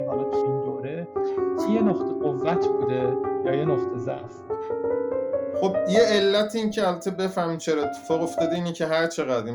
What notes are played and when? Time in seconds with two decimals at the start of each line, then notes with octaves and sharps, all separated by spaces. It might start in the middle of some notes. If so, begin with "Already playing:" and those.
Already playing: C5 D5
0.12 G#4
0.33 G#4
1.16 G4
1.37 F#4
1.58 E4
1.75 F4
1.79 F#4
2.00 G4
2.21 F#4
2.41 G4
2.55 G4
2.62 G#4
2.82 G#4
2.99 G#4
3.04 G4
3.24 G4
3.45 F4
3.66 F#4
4.50 A4
4.70 A#4
4.84 A#4
4.90 B4
5.11 C5
5.33 C#5
5.54 D5
5.74 D#5
5.95 E5
7.82 F5
8.10 F5
8.38 E5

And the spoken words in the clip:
حالا تو این دوره یه نقطه قوت بوده یا یه نقطه ضعف؟ خب یه علت این که البته بفهمیم چرا اتفاق افتاده اینه که هر چقدر این